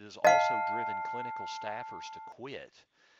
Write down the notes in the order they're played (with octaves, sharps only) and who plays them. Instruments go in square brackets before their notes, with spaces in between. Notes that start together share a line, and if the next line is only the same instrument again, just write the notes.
[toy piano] D#5 F5 [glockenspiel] A5 F6 C7